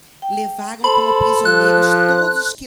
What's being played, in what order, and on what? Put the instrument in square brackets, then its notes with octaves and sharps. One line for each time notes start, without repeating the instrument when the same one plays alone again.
[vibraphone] G5
[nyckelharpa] A4 [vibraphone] C5 A5 C6 [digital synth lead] B5
[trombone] F3 [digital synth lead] F#6